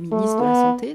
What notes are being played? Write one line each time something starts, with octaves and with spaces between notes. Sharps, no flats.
A3
B3